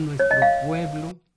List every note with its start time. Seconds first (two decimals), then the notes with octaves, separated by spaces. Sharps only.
0.20 C#5
0.31 D#5
0.42 F5